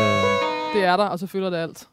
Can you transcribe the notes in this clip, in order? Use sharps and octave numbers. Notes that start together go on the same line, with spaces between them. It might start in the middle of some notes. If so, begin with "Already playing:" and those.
Already playing: C#5 E5
B4
D#4